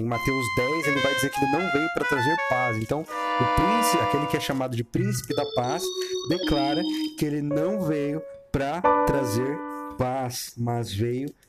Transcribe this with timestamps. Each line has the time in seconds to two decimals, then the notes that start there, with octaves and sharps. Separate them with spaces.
0.14 C6
0.83 C#5
0.96 C5
1.34 G#5
1.59 F5
2.02 B4
2.16 A5
2.38 C#5
3.11 D#4 B4 D5 F5
4.97 B2
5.31 A4
5.64 F#4
6.31 C#5
6.43 D#4
7.51 C#5
8.84 D4 B4 D5 A5 D6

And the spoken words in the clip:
Em Mateus 10, ele vai dizer que ele não veio para trazer paz. Então, o príncipe, aquele que é chamado de príncipe da paz, declara que ele não veio para trazer paz, mas veio